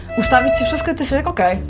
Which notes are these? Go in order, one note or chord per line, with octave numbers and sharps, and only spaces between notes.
E5